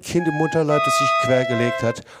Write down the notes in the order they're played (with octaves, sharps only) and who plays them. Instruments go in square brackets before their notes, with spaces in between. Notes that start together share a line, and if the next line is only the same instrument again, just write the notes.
[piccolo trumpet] G#5
[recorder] E5 [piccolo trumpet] D#6
[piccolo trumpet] C5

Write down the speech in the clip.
Kind im Mutterleib, das sich quergelegt hat